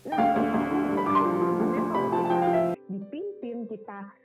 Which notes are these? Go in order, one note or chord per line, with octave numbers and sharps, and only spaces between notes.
G5
D2 F5
D2
D2
D3
G2
B5
G2 D6
C6
F3
F3
D2
D2
C3 B5
F3 A5
A5
F3 G5
F5
F3
E5